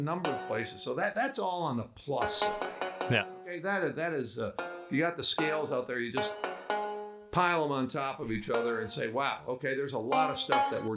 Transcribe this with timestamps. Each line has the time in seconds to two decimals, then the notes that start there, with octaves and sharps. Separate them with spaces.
0.25 F#3
2.21 G#3
2.42 G#3
2.61 F#3
2.81 F#3
3.01 F#3
4.59 F3
5.38 G#3
6.17 G#3
6.44 F#3
6.70 G#3
8.54 A#3
10.12 C4
10.52 C#4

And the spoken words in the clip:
number of places. So that that's all on the plus side. Yeah. Okay. That is, that is uh, if you got the scales out there, you just pile them on top of each other and say, wow, okay, there's a lot of stuff that we're